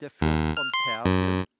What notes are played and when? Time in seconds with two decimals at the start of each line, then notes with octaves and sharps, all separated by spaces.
0.21 D#2
0.57 F6
0.74 C6
1.05 F#2